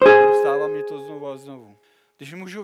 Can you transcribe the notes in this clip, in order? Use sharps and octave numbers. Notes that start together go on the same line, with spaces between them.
G#4 C5